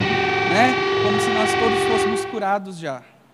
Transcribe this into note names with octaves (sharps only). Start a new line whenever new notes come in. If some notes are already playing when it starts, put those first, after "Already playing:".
F#4 G4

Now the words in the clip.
né? Como se nós todos fôssemos curados já.